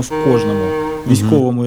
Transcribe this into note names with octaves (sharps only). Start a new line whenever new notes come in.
D#3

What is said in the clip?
в кожному військовому